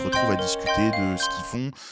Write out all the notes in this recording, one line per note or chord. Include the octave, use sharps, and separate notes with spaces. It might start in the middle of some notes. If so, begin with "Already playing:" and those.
Already playing: C4
D#5 G5 C6 G6
C#4 A#4
D#5 G5 C6 G6
F5
C6 G6